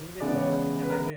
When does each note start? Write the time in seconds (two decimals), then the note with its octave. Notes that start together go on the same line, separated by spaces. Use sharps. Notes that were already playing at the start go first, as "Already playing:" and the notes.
0.20 C#3 E3 G#3 B3 D5
0.36 C#5
0.82 B4
0.90 A#4